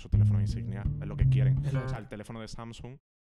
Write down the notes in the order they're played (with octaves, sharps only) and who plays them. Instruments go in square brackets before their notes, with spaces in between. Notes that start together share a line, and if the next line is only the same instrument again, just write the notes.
[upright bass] G#2
A#2
D3
C3
D3
C3